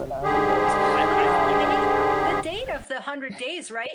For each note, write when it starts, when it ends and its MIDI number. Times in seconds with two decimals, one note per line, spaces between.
0.23 2.40 44
0.23 2.40 50
0.23 2.40 67
0.23 2.40 68